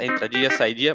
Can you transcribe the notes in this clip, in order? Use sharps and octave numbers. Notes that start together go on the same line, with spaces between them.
C4 D#4
G4
D#4 G4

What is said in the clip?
entra dia, sai dia.